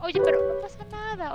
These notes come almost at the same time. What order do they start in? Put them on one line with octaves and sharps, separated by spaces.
G4 B4 C#5